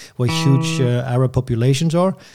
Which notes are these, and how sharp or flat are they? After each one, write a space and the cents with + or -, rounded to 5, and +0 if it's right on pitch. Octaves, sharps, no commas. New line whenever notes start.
E3 -25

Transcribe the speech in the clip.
where huge uh, Arab populations are.